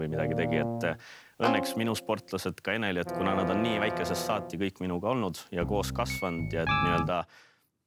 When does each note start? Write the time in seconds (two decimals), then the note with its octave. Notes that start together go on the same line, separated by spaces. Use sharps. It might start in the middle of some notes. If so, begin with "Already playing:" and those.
0.11 A#2
1.44 F3 C4 C#4
3.05 E2 B2 E3 F3
5.62 C2
6.10 C#7
6.39 G#1
6.67 G#1 D2 G#5 D6 E6